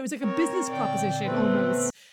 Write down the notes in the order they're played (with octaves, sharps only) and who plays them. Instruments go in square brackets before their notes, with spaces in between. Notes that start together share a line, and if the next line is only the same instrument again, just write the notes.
[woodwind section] C4 [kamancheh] A#4 C#5
[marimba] A#2 D3 [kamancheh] D5 G5
[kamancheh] A3 C4 [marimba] B3 [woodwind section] B4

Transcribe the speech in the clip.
was like a business proposition almost